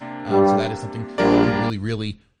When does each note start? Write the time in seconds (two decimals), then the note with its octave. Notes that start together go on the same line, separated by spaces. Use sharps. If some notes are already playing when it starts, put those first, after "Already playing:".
Already playing: C3 A#3 D4
0.30 G2 G3
1.18 A#1 A#2 G3 A#3 D4 A#4 D5